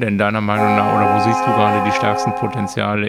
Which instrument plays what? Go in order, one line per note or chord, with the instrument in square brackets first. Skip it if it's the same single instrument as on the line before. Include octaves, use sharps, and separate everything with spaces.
[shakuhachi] C4 [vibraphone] G#4 E5 F#5 [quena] G#5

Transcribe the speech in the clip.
denn deiner Meinung nach oder wo siehst du gerade die stärksten Potenziale